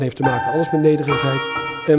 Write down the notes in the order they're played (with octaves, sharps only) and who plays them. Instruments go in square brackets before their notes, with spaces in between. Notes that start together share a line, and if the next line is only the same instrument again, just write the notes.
[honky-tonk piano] G5 A5 G6
[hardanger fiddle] A#4 [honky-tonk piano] C#6 E6 D7
[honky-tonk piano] E6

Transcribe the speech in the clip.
heeft te maken alles met nederigheid. En